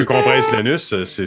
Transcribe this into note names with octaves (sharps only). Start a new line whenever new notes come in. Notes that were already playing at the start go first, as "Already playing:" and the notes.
G#4
A#4
A4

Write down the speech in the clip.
peux compresser l'anus, euh, c'est.